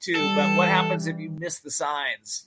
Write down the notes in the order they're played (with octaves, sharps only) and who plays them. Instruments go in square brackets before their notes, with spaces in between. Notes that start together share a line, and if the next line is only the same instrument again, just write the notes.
[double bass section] E3 G3 [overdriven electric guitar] A4